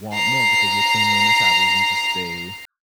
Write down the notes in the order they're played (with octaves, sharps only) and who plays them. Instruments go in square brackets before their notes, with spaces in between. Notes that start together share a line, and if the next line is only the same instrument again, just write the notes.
[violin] A#5 C7